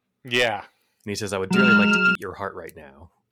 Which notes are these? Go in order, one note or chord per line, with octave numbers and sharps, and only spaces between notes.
F#3 G#3 F6 E7